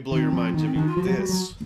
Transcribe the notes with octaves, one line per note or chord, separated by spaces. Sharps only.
D#3 C4
F3
D#3 B3
C4
D#3 D4
F4
F3 F#4
F#3
G3
F#3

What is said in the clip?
blow your mind, Jimmy, with this.